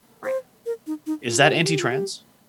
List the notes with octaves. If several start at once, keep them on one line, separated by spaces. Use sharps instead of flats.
C5
A#4
D#4
D#4
F4
G4
F4
G4
F4
G4